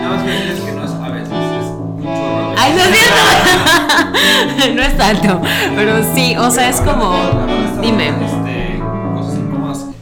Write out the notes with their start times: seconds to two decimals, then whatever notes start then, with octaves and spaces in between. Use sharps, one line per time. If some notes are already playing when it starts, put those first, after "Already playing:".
Already playing: B2 E4 G4
0.11 E2
0.35 G3
0.58 A2
0.83 A1
1.07 A1
1.31 E3 D4 F#4
1.55 A2
1.79 A1
2.04 E3 C#4 E4
2.28 A2
2.52 A2
2.76 A3
3.01 E3
3.25 A2
3.49 C#3
3.73 D4
3.97 F#2
4.21 G3 B3 D4
4.45 C#3
4.69 D4
4.93 E2
5.18 E3
5.42 F#1
5.66 C#3 E4 G4
5.90 E2
6.14 E3
6.38 B2
6.63 B1
6.87 B1
7.10 A3 C#4 E4
7.34 B2
7.47 D4 F#4
7.59 B1
7.83 A2 B3 D4
8.08 A1
8.19 A3 C#4
8.31 A1
8.55 F#3 A3 C#4
8.80 A2
8.92 G3
9.04 A1
9.28 D3 G3
9.52 C#4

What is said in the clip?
Nada más quiero decirles que no es a veces, es un chorro a veces. Ay, no es cierto. no es tanto. Pero sí, o sea, es Hablando- como. hablando de estas, Dime. Este, cosas incómodas.